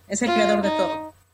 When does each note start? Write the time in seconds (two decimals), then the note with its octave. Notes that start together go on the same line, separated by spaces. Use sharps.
0.26 F4
0.63 D#4